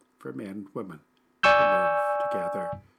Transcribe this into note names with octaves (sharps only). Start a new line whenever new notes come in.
D5 G#5 C#6 E6 G6